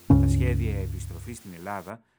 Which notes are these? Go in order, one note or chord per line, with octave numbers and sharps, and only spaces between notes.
C#2 G2 C#3 C#4